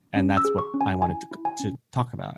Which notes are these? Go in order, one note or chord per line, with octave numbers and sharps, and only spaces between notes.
C#4
E6
G#4
C#6
C#4
G#5
E4 G#5
E4
G#5
C#4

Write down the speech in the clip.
And that's what I wanted to, to talk about.